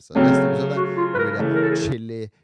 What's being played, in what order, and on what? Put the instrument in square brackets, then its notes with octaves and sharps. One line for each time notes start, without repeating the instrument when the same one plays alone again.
[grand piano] C#3 F#3 A3 C#4 [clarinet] C4
[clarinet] F#4
F4
B4
A#4
[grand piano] C#3 E3 A3
[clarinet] A#4
A4
G#4